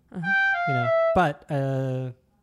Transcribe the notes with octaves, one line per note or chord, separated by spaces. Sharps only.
G5
F5
E5